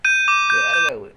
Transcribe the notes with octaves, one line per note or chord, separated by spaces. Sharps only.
G6 D#7
D6
G6
G6